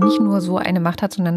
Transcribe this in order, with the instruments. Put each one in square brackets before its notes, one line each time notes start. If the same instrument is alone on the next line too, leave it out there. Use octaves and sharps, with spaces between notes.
[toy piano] D#4 A4 C5 D6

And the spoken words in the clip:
nicht nur so eine Macht hat, sondern